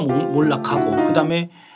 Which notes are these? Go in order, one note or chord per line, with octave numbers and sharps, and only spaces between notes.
F3 F4 G4
A3
F4
D3 E4 F#4
F#4
D#4 F4
D3